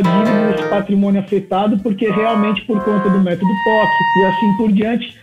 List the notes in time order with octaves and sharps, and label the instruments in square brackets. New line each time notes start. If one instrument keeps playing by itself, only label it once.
[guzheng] D#3 F3 G3 E4 B5
D#3 F3 G4 A4
D#4 A#4
[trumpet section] A#3 D4 D#5 B5 C#6
E4 F#4 C5
A#5